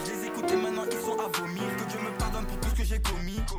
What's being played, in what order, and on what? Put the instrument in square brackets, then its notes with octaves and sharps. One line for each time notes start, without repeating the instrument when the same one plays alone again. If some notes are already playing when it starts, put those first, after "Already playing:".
Already playing: [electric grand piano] F#3 A#3 D#4
[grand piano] F4
F#4
A#4
A4
[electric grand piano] B2 G3 B3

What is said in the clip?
Je les écoutais maintenant, ils sont à vomir. Que Dieu me pardonne pour tout ce que j'ai commis.